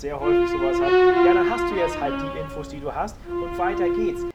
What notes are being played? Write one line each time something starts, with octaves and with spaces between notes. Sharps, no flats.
F4
F#4
F4
F4
D#4
C#4
F4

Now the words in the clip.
sehr häufig sowas hat. Ja, dann hast du jetzt halt die Infos, die du hast und weiter geht's.